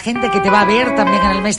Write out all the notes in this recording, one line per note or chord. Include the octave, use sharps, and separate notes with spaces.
G4
B4
E4
C#4
C5
G#4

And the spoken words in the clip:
gente que te va a ver también en el mes